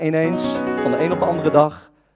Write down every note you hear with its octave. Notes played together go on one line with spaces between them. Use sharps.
B2 F#3
D#4
C#4
B3
F#4
G#4
G#4
B4
F#2 D#3 F#3 G#4
F#4
D#4
C#4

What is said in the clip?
ineens van de een op de andere dag